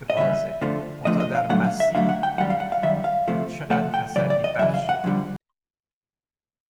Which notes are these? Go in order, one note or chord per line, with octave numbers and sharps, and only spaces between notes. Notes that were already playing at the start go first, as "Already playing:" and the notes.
D#5
D#2 C#3 E3 G3 E5
F2 D3 F3 A3
F2 D3 F3 A3 D#5
D#5
F5
G2 D3 F#3 A3 F#5
F5
E5
G2 D3 F#3 A3 F5
F#5
G5
F#2 D#3 G3 F#5
F5
F#5
F5
F#2 D#3 G3 E5
F5
D2 C3 F3 A3
D2 C3 F3 A3 F#5
G5
F#2 C#3 E3 D5
D5
D#5
F#2 C#3 E3 E5
F5
F#5
F2 D3 G3